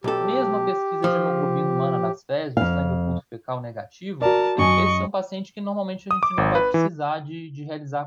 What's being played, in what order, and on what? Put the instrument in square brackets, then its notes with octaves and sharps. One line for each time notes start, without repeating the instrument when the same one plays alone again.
[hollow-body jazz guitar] B1 A4 [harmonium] G4
[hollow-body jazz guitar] F3
[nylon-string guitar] F2 F5
[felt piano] F#4 D5 [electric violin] A#4 A5
[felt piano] F#2 G#5 [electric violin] D#5 C#6
[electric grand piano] D#6
D6
G#1
B4
E3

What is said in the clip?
mesmo a pesquisa de hemoglobina humana nas fezes, o sangue oculto fecal negativo, esse é um paciente que normalmente a gente não vai precisar de, de realizar a